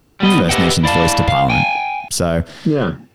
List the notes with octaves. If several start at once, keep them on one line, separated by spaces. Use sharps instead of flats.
G3 B3 D#5
G4 B4 D#5 E5 F#5 G5
E4 D5 F5 A5
F5
G5 G#5